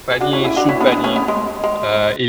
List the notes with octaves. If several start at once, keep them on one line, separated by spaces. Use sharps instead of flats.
G#4
D4 F#4
C#4 E4
E4 G#4
D4 F#4
C#4 E4
B3 D4
C#4
B3 D4
A3 C#4
B3
G#3
G#3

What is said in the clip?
panier, sous le panier. Euh, il